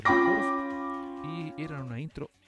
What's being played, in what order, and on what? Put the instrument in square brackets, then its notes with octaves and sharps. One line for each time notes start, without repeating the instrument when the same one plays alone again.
[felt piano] C#4 F4 G5 B5 D6 A#6